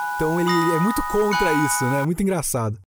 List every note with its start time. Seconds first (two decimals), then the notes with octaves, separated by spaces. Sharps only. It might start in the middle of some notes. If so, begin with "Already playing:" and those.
Already playing: G#5 B5 F#6
0.47 B5 D#6 A#6
1.32 G#5 B5 F#6 C#7